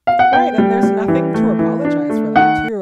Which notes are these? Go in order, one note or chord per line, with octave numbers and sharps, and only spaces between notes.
F5
F#5
B3 G5
G3
G3
E3
A3
E3
D4
A3
D#3 F#5